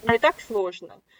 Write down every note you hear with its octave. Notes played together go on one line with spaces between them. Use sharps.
A#3